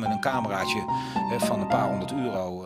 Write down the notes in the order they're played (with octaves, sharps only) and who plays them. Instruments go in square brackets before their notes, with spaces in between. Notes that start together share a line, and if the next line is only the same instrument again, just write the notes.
[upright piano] G3 G5
C3 A#5
D2 C6
C3 A#5
G3 A5
G3 D#5
C3 F5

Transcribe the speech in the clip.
met een cameraatje hè, van een paar honderd euro.